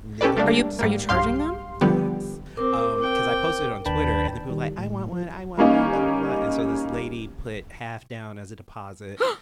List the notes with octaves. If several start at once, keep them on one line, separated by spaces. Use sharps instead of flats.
C#4 G4 A4 B4 D5
G3 A3 A#3 D4
G#2 G3 A#3
B1 G2 G4 F5 C6
D3 F3 G3 B3 G4
C4 A#4 D6
C4 G5
D#2 D4 B4 G5 A5 B5
D#3 G3
A2
F3
G3 A#3 C#4 D#4